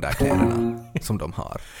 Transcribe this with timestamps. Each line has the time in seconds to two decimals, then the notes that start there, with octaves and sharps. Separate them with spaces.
0.20 C#3
0.30 F#2
0.41 A#2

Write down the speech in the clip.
där kläderna som de har.